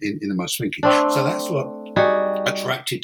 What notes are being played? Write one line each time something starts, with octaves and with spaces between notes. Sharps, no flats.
A3 C4 D4
G3 D#4 F#4 G#4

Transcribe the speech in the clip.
in, in the most thinking. So that's what attracted